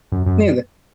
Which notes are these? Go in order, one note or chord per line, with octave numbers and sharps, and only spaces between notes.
F#2
F#2